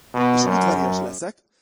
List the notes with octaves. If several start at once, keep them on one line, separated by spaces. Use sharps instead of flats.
B2
F#2
F#2